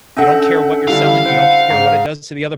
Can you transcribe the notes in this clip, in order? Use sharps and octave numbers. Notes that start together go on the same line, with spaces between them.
C#4 D4 A4 E5 F#5
D3 G3 E4 F5
C5 F#5
G#2